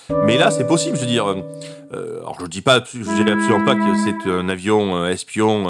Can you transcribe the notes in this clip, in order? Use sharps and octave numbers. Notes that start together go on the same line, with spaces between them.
D#3 C#4 D4 B4 D5
G#3 E4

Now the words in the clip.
Mais là, c'est possible. Je veux dire, euh, alors je dis pas, je dis absolument pas que c'est un avion euh, espion